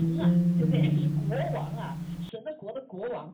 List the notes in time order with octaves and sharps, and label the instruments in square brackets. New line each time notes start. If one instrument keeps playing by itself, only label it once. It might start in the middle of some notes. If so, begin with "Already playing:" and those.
Already playing: [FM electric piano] E3
F3
D#3
D3
D#3